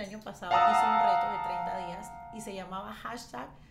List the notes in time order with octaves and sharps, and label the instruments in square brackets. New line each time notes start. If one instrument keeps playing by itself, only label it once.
[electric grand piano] F5 F#5 A5 A#5 D#6 E6